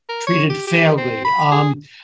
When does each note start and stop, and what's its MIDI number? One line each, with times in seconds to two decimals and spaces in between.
0.09 0.24 70
0.27 0.43 73
0.50 0.64 67
0.67 0.92 67
0.97 1.20 60
1.25 1.49 83
1.52 1.71 68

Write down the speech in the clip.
treated fairly. Um,